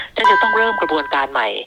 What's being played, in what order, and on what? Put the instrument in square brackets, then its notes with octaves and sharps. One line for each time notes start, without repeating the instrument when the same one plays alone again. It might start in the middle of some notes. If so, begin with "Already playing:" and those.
[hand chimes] B5 G6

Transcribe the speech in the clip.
ท่านจะต้องเริ่มกระบวนการใหม่